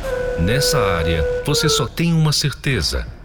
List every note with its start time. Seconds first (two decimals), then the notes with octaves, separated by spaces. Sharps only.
0.03 C5
0.10 B4
1.50 A#4
1.65 A4